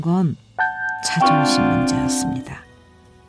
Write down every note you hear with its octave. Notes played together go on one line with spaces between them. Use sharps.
F#5 A5 G6
C4 D4 F4 G5 C#6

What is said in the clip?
건 자존심 문제였습니다.